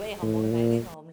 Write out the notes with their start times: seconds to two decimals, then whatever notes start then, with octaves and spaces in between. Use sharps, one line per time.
0.22 A2
0.51 A#2